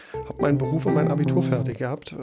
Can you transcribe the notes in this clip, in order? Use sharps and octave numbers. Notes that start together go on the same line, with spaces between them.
C2 A4
G4
C3
A4
E3 G4
C3